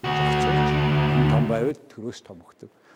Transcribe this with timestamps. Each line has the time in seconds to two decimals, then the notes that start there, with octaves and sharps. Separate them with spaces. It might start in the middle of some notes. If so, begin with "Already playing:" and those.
0.04 D2 F#4